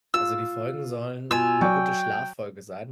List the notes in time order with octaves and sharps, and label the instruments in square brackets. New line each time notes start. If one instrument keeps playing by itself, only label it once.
[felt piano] F4 [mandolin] E6
[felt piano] B2 [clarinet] F4 [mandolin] G#5 E6
[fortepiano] F#3 D5 [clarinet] G5 [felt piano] C#6